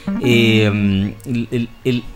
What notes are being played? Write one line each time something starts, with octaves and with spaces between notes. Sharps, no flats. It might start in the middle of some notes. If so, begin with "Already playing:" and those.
G3
A#3
C#4
G#3